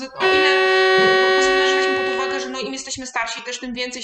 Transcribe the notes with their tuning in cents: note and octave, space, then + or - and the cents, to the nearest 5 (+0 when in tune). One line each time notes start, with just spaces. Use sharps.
F#4 +35 C#5 +0